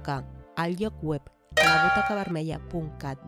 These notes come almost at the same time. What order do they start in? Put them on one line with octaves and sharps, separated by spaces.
D#5 G5 C#5 F6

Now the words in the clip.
que al lloc web labutacavermella.cat